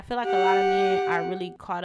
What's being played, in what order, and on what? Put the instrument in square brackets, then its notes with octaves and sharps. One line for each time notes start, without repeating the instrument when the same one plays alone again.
[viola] G4 F#5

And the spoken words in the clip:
feel like a lot of men are really caught